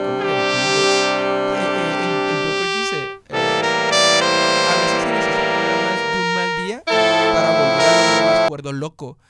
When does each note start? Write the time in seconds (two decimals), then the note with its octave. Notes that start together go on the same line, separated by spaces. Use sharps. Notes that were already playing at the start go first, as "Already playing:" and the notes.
Already playing: C3 G3 D4
0.20 G4
1.54 G4
3.31 A2 E3 G3 A#3 A4
3.61 A#4
3.91 D5
4.21 C5
5.10 A#4
6.88 A2 F3 A3 E4 A4
7.78 A#4